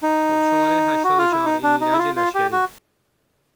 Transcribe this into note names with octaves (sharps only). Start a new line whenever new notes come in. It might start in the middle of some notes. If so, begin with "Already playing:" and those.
D#4
F#4
F4
E4
D#4
D4
D#4
E4
F4
F4
G4
F#4